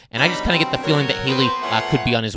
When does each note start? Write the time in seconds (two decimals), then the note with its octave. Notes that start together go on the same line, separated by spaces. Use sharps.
0.17 B2 F#3 G3 D4 D#4 B5
0.49 B2 D3 F#3 C4
0.82 F#3 A#4 C#5
1.28 B3 C4 B4 C5
1.62 A#2 A3 B3 F4 C#5 F#5